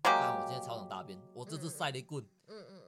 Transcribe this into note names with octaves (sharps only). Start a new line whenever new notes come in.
F#3 G#3 A#3 G4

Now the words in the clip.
干，我今天超想大便，我这次塞了一棍。嗯嗯。